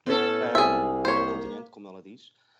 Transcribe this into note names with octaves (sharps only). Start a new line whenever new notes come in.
A2 B3 C#4 A4
C2 G#4 E5
A#3 C5 C#5